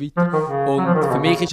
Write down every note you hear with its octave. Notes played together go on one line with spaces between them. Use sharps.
F3
D#3
C#3
F#3
F3
D#3
C#3
B2
C#3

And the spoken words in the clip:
weiter. Und für mich ist